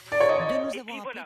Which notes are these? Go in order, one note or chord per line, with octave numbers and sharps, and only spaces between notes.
D5
C#5
D#5